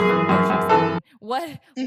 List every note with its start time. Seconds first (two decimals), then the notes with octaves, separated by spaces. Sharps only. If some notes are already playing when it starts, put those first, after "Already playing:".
Already playing: F#2 G#4
0.09 E3
0.29 F#2
0.50 F#2
0.69 E3 A4